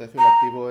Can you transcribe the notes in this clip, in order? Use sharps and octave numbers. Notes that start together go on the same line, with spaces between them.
A#5